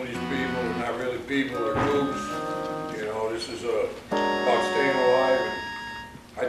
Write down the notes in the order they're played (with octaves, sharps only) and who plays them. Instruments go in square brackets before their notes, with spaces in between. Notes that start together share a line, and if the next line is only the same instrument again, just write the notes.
[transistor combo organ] F2 B3 F#4
[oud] D2 C#5 [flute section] D4 D#6 G6
[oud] G#3 F#4 [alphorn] C4
[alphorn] D#3 [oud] F3 C4
[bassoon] F#3 [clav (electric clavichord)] G#3 D4 A#4 [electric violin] A#5 G#6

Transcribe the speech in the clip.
of these people. They're not really people. They're goops. You know, this is uh, about staying alive. And I